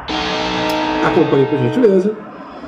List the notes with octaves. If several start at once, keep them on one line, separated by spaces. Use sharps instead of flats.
D#4 A4